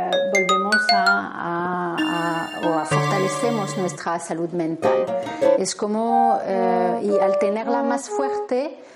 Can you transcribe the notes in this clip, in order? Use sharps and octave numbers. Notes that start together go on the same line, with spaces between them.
C#5
C7
D#6
F#6
F5
F6
D#4 A6 F7
D#4
D3 C#5 C6 D6 B6
F#4 G4 C5 D#5
F#3 A#3
A#3 D#4
D3 D4 E4 G4 C5 C#5
G5
A#3
D5
C#4
G#4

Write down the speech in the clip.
volvemos a, o a fortalecemos nuestra salud mental. Es como, y al tenerla más fuerte,